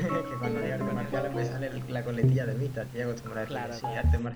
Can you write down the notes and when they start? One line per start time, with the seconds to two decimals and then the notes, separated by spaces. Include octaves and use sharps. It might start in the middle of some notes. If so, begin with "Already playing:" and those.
0.09 C#4 D#4 C#5 C#6 E6
0.43 G#3 A4 C#7
0.62 G3 E4
0.80 G3 G#3 C#4 E5 C6
1.12 C#4 G4 C#5 D5 F5
1.34 F4 A#4
2.23 C3
3.26 E6
3.84 G#5
4.04 D#2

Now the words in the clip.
que cuando digo artes marciales, me sale la coletilla de mixtas. Estoy acostumbrado a decir claro, artes marciales.